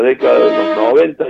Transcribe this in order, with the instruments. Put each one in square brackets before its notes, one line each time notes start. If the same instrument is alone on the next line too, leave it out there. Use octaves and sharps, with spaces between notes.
[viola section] D#4 E4 G#4